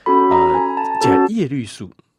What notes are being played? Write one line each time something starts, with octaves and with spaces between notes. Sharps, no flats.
C#4 F#4 A4 B5
A#5
G#5
A5
C#4 F#4 A4 A5